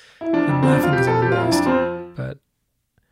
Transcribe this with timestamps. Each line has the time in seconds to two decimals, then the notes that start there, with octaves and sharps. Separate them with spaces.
0.21 E4
0.33 F3 D4
0.49 F2
0.63 F3 C4
0.73 D4
0.78 F2
0.83 F4
0.93 F2 G4
1.07 F3 A4
1.22 F3 G4
1.32 F4
1.37 F2
1.42 E4
1.52 F2 D4
1.66 F3 C4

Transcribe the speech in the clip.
I'm laughing because I'm embarrassed, but